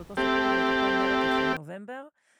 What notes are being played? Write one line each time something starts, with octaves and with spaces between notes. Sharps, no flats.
A3 C4 G4